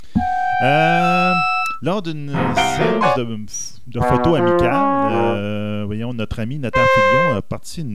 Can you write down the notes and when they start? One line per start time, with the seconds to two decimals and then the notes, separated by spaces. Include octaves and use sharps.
0.18 F#5 G5
1.01 E6
2.34 E1 A#1 G#2
2.56 C2 F5 F#5 D7 G7
2.80 F3 F#3 A3 A#3
3.01 C#5 D5 F#5 G#5 C6
3.99 B2
4.36 F3
4.71 C#4
5.10 A#2
6.75 C5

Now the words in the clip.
Euh, lors d'une séance de, photos amicales, euh, voyons, notre ami Nathan Filion a parti une